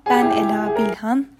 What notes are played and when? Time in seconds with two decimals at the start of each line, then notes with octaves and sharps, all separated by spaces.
0.06 G#4
0.14 G4
0.22 E4
0.30 G4
0.65 G#4
0.75 A#4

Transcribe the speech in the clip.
Ben Ela Bilhan.